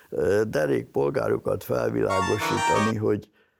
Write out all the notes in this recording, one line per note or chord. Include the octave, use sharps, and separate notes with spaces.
F5 A#5 C#6
A5
D3 E3 A#4
G5 A#5
G4 C#5 D#5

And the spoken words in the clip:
derék polgárokat felvilágosítani, hogy,